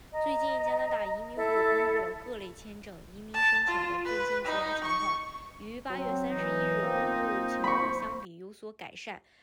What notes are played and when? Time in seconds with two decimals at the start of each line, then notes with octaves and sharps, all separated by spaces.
0.13 D#5 A#5
1.36 E4 A4 E5
3.34 A5
3.68 F4
4.05 B4
4.45 D#4
4.84 C#6
5.90 F#3 C4
6.30 E3 D#4
6.83 A#3 C4 F4
7.05 C5
7.64 B5 C#6